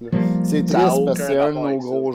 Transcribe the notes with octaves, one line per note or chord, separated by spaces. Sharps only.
F3 G3 A#3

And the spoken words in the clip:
là. C'est triste parce que c'est un de nos gros ça.